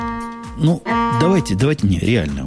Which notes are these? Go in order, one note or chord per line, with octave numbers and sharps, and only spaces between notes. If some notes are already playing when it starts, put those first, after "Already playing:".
Already playing: A#3
A#3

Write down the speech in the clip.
Ну, давайте, давайте не, реально.